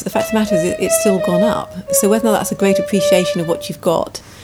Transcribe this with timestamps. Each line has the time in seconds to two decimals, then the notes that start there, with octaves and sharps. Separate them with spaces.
0.14 E5
0.49 D#5
0.84 E5
1.19 D#5
1.88 C#5
2.23 C#5
2.58 D5
2.94 D5